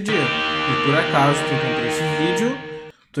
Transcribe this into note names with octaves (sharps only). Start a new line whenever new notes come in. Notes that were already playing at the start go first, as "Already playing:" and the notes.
D#3 G4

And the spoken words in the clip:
dia. E por acaso tu encontrou esse vídeo, tu